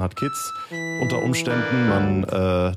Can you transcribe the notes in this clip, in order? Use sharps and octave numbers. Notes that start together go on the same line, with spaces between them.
E6
E3 B6
D3 A#3 B4 D5
D2 F#3 F#5 E6